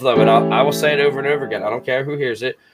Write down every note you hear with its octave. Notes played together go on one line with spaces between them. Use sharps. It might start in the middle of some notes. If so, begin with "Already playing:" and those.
E3 A3 C#4 G4